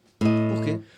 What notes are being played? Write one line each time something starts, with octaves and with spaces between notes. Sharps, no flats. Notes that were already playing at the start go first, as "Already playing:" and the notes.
A2 D#5